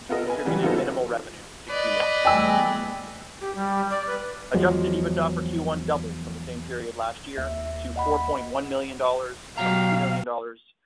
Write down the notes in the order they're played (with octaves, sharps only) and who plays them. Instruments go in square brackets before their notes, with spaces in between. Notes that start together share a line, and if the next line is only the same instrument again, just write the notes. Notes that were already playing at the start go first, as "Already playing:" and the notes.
[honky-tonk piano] B3 F4 A4 A#4 D#5
B4 G#5
G#2 C#3 E3 F#3 G3
B3 D#4 F4 F#4 A4 C5
[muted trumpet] B4 [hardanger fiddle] D5 D#5
[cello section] E2 G3 A3 [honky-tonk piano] G5 G#5 E6
[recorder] G4
G3
D5
B4
[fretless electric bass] E2 F3 F#3 G#3
[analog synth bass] D#2 [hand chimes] E5
[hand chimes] D#5 F#5 B5
[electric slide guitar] B2 G4 A#5 [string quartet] F#3 [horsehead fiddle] F5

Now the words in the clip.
contributed minimal revenue to Q1. Adjusted EBITDA for Q1 doubled from the same period last year to 4.1 million dollars from 2 million dollars,